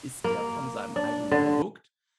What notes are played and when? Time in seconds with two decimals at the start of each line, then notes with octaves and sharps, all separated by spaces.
0.24 A#3
0.96 D4
1.32 D3